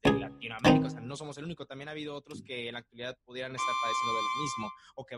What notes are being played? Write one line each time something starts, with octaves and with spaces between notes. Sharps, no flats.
C#2 G#4
D#3 E3 C4 D#4
C6 D6